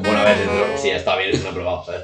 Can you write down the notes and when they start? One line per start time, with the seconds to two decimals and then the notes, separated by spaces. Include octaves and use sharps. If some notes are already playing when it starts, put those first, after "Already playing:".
0.04 D#4
0.15 C#4
0.26 B3
0.35 A3
0.46 B2 G#3
0.62 A3
0.69 C#3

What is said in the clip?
Bueno, a ver, dentro, sí, está bien, es un aprobado, ¿sabes?